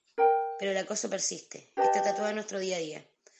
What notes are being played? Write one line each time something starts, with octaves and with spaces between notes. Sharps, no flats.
A#4 G5
G4 B4 D#5 A5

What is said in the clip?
pero el acoso persiste, está tatuado en nuestro día a día.